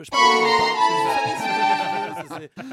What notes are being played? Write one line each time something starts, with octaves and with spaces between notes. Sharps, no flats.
A#3 D4 F#4 A4 B5 C#6
A#5 C6
C4 E4 A4 A5 B5
G#5 A#5
D4 G4 G5 A5